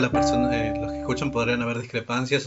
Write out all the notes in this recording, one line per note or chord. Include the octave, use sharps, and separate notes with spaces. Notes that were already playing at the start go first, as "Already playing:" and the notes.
C#2 D4 D5 G5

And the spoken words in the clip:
la persona, eh, los que escuchan podrían haber discrepancias